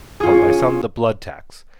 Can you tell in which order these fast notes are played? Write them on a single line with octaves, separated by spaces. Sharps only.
G#4 F4 C#4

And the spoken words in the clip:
called by some the blood tax,